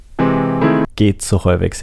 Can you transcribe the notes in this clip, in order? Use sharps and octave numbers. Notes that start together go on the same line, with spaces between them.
C3 E3 G#3 C4
D#3 A3 C4 E4 G#4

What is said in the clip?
geht so halbwegs.